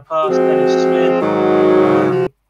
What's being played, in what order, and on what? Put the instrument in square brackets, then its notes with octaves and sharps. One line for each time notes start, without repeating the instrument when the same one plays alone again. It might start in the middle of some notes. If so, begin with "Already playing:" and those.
[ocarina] G4
[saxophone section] F3 G#3 C4 [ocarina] F#4
[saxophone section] G#2 D#3 F#3 [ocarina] F#4
[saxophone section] F3